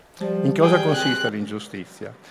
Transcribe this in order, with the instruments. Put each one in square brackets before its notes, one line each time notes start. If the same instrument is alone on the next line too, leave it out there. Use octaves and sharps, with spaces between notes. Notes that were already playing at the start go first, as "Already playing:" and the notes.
[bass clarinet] F3 [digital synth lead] G3
[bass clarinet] D#3 [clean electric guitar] G#4 [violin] G5
[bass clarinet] C4 [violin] F#6